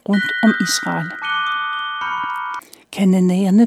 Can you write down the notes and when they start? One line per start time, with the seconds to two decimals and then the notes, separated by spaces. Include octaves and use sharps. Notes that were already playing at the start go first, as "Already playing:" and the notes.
0.13 F#6 A#6 B6 G7
0.46 D#6 F6 G6
1.22 A5 D6 F#6 C#7 D#7 G7
1.46 D#6
1.73 G7
2.01 A#5 B5 C#6 F6 G6 C#7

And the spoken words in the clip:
rundt om Israel. Kananæerne